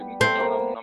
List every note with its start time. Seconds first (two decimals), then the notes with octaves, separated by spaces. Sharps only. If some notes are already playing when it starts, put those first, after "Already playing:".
Already playing: G3 B3 G4 B4
0.20 A3 C4 A4
0.40 A#3 A#4
0.59 B3